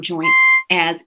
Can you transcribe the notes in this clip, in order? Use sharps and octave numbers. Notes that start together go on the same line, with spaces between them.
C6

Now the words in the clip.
joint as